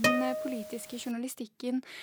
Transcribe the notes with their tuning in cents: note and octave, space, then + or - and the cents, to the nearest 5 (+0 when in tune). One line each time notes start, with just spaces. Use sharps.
D#5 -5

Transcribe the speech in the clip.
den politiske journalistikken